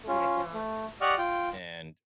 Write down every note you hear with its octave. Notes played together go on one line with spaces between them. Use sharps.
C#4 F4
A3
G4 D5 D#5 F#5 C#6 F6
F4 G5